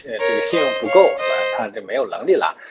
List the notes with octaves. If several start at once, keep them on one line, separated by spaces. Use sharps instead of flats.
A#4 C#5
C5 D#5
C#5 F5
C5 D#5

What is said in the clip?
这个信用不够，是吧？他这没有能力拿，